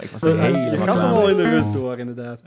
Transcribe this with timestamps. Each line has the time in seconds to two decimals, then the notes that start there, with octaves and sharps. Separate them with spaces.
0.23 E3
0.43 F3
0.54 E5
0.78 F#3
0.95 F3
1.16 G#4
1.31 G#4
1.45 A#3
1.59 G#2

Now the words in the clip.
Ik was er Eh, je helemaal gaf klaar hem al in de rust door, inderdaad.